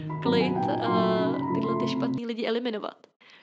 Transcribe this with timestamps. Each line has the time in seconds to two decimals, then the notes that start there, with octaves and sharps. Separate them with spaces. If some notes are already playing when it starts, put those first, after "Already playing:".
Already playing: D#3
0.09 B5
0.25 F#3 B3 D#4 A#5
0.40 G#5
0.55 A#2 G5
0.70 G#5
0.86 F#3 A#3 D#4 C6
1.02 B5
1.17 C#3 B5
1.33 B5
1.41 A#5
1.48 F3 A3 C#4 B5
1.63 C6
1.79 C3 B5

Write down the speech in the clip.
klid uh, tyhle ty špatný lidi eliminovat.